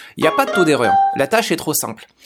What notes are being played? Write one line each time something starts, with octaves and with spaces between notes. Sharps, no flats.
G#4 C#5 C#6
D#5
F5
G5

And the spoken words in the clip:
il n'y a pas de taux d'erreur. La tâche est trop simple.